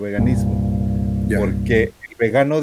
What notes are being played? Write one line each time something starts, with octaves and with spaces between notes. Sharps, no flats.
C2 G2 A#2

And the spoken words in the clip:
veganismo. Porque el vegano